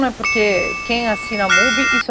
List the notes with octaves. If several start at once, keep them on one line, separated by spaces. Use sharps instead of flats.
D6 C#7 E7
C#7
D6 F6 F#6 A#6 C7 E7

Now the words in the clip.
né? Porque quem assina a MUBI, isso